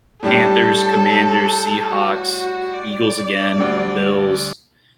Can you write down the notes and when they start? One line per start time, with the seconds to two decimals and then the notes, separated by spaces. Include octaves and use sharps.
0.23 A2 G3 D4 G4 A4
1.91 F#4
2.33 F#4
2.74 D5
3.58 D2 D3 G3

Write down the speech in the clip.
Panthers, Commanders, Seahawks, Eagles again, Bills,